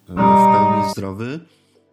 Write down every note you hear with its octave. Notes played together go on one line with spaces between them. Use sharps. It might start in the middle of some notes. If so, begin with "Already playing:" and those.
G3 D#4